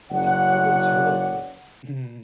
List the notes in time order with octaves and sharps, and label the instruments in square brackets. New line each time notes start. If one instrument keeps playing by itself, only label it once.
[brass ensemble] F#1 F#2 C#5 D5 F#5